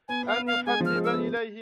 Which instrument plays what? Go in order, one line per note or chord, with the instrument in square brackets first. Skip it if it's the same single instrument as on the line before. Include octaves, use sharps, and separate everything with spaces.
[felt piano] B3 [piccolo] G#5
[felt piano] B3 [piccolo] F5
[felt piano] B3
[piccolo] F5
[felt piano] G#3 [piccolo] G#5
[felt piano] F3 [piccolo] F6
[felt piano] G#3
[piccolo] E6
[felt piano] B3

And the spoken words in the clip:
أن يحبب إليه